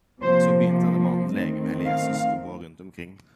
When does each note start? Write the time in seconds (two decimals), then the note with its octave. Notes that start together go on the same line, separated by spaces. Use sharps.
0.21 C3 F3 A#3 C5
1.32 D#3 A3 C4
1.86 F5